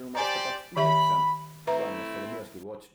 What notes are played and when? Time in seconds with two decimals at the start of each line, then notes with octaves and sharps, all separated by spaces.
0.15 G4 C5 D5 G#5 A#5
0.77 D#3 G4 E5 B5
1.67 A3 C4 E4 B4 E5 A#5